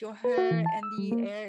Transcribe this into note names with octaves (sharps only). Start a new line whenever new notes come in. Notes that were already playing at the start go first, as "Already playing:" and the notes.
B4
F#4
E3
A5
E6
G3
A#3